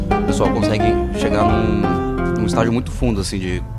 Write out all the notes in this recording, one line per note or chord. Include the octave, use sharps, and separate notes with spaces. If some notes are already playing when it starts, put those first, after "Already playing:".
Already playing: G2 F3
G#3 G4
C#4
G2 C4
D#4
G2 F4
G#3
C#4
D#4
F4
F3 G4
C3 G4
F3
C3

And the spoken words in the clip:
pessoal consegue chegar num, num estágio muito fundo, assim, de